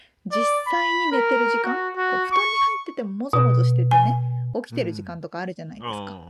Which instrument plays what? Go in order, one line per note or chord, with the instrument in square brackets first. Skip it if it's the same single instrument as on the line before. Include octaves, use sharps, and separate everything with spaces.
[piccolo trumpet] D5
B5
A#4
F#4
F#4
C#6
[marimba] B2
G#5